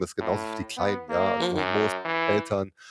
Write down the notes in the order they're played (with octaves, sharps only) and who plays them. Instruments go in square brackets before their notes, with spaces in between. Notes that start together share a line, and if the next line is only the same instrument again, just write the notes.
[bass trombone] A2
B3
A#3
F#2
E3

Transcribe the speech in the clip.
Das ist genauso für die Kleinen, ja. Also mhm. man muss Eltern